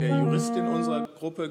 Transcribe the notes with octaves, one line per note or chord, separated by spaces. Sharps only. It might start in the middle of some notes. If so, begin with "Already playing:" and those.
Already playing: D#3
C#4
A#3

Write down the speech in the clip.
der Jurist in unserer Gruppe